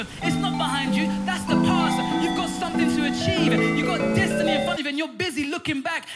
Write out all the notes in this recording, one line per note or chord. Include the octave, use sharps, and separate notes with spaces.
E3 B3 D4 G5
A5
A5
G3 D4
E3 G3 B3 E4 B5
B5
G5
A5
F#5
G5
F#5
F#3 C#4 E4 F#5
F#5
F#3 B3 E4
F#5
E5
E3 A3 C#4 E4
B4
A4
B4
D3 F#3 A3 C#5
D5
G5
F#5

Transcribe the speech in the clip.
It's not behind you. That's the past. You've got something to achieve. You've got destiny in front of you, and you're busy looking back.